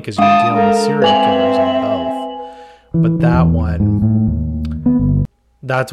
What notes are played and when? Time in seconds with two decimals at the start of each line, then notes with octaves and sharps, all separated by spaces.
0.18 G#3 F5 A5 D#6
0.54 A4 A#4
1.02 C4 B4 E5 G#5 F#7
2.94 E3
3.20 E3
3.33 E2
3.80 G#2
4.02 A2
4.27 D#2
4.86 B3
4.99 G1